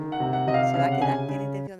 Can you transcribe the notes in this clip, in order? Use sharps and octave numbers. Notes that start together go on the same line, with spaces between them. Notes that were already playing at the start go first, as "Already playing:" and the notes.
Already playing: D#3
F#5
C3
F#5
C3 D#5
F5
C#3 F5
F#5
C#3 G#5
C#3